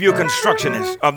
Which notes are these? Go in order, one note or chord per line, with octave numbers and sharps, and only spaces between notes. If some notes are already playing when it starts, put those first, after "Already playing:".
B2 F#3 A3 A4
B4
A4
B2 F#3 A3 G4
F#4